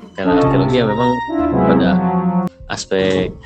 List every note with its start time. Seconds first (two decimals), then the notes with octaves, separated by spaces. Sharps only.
0.24 F3 C#4 D4 A4 D#5 A5
0.41 C3
0.86 A#5 A#6
1.27 D4 E4 F4
1.51 C3 F#3 G#3 B3 C4 E4
1.83 F3 F#3